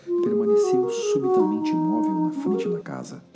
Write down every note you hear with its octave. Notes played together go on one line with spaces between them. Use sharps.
F4
G#4
G#4
F#4
A#4
G#4
F#4
D#4
D#4
C#4
F#4
A#4
G#4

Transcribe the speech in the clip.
Permaneceu subitamente imóvel na frente da casa.